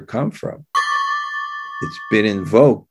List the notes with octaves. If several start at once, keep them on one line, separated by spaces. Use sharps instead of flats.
C#6 D6 A6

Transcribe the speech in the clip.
come from? It's been invoked